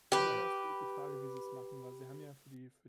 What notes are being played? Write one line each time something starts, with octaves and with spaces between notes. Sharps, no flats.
G4 B4